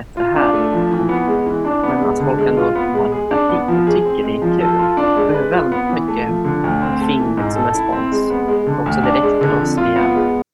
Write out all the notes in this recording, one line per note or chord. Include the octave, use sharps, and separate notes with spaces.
F4
D4
A3
F3
E3
B3
G#3
E3
D4
B3
G#3
D3
G#3
F4
B3
G#3
G#4
D4
B3
F3
G#4
C4
G#3
F3
A4
F4
D4
G#3
B4
F4
B3
E3
A3
F3
D3
D2
C4
A3
E3
G#2
A4
E4
C4
G#3
B3
G#3
D3
D2
D4
G#3
D3
F2
F4
B3
G#3